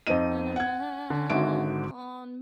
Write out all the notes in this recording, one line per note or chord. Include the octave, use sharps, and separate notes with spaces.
F2 C4 D#4 D#5 D#7
F#5 G#6
D3
G#1 G#2 D3 F#4 E5 D7